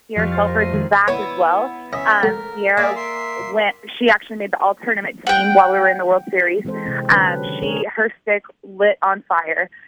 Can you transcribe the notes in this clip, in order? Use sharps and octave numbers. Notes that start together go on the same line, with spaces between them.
F2 F3 G4 F5 C#6 F6
C5 F6 A6
A#4
A3 A#4 A#5 C7 D#7
D#3 G#3 G#4 A4
B3 E4 C#5
C#4 D#5 E5
A3 A#4
A#3 G#4 D5 E5
E5 C6
F#5 G5
E3 G#3 C4 A4 C5
C3 C4
D3 F#3 C#4 D4 B4
D#3
C4 D4 G#4 A#4 C#5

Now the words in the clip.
Sierra Selfridge is back as well. Um, Sierra went. She actually made the all tournament team while we were in the World Series. Um, she her stick lit on fire